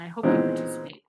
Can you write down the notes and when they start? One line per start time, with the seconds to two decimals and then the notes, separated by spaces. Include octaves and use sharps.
0.23 A#2 D#3 E3 G#3 B3 C4